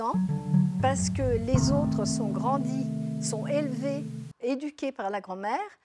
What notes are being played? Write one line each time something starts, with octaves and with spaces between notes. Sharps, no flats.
F#3
D3
F#3
G#2
F#2
G#1
C3 D#3 A3